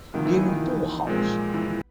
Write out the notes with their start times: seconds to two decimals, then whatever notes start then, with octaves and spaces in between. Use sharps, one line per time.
0.13 D2 C3 D#3 F3 A#3
0.26 E3
0.37 E3
0.48 D#3
1.07 A#2 F3 G#3 C4
1.54 E3